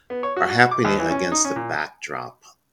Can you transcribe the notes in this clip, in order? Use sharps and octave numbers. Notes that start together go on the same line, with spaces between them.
B3
C#5
F#4
F#4
D6
D#2
E3
C#4
D#4
C#4
A#2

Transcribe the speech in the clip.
are happening against the backdrop